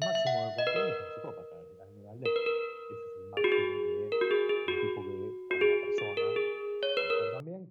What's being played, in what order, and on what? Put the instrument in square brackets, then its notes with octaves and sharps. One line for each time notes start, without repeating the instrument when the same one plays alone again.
[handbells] E5
E5
F#5
D#5
B4
A#4
A#4
B4
A#4
G#4
F#4
G#4
A#4
F#4
G#4
G#4
F#4
F#4
G#4
G#4
A#4
G#4
C#5
B4
A#4